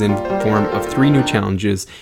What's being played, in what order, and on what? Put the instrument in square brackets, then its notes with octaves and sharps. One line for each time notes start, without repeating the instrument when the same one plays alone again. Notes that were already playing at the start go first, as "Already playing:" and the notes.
Already playing: [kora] A#3
[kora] G3 [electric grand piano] F4
[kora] G3 [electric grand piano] C5
[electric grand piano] A#4
[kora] D#3
[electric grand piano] A4
[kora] G3 [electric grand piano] F4
[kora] D#3 [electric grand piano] F4
[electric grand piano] D#4
[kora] D#3
[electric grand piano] D4